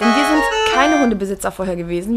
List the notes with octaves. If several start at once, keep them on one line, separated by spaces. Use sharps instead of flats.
G#4 D#5 E5 F#5 G#5 C#6
A#4 C#5 G#5 A#5
A4 E6 F#6
F4 G5 D6